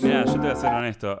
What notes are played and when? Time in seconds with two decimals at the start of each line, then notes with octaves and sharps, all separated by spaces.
0.02 A3 B3 C4 G4
0.27 D2
0.63 F5 G#5